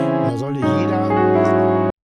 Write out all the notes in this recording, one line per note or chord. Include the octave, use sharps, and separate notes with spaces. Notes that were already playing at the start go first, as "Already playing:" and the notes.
Already playing: C#3 E3 C4 C#4 E4 G#4
G#2 F#3 C#4 D#4
G#4
F#4
E4
F#4